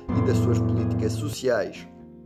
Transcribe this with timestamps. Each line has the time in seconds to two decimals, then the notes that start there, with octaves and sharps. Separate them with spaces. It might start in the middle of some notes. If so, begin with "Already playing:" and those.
0.09 F2 A2 F#3 B3 D5 C6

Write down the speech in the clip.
e das suas políticas sociais.